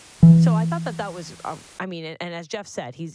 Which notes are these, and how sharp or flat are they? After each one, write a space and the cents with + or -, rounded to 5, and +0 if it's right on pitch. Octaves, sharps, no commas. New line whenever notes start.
E3 +5